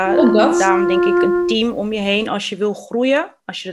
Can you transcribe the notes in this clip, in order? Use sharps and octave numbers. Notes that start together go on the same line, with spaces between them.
F4
E4
F4
F4